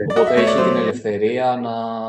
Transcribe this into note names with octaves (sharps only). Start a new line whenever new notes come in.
D5
F#4 D#5
E5
A3 C#5
D5
F#3 C5